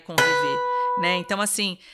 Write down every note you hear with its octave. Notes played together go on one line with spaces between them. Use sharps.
B4